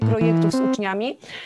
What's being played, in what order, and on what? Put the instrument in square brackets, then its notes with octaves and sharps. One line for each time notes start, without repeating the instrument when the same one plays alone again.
[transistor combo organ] A2
E3
C4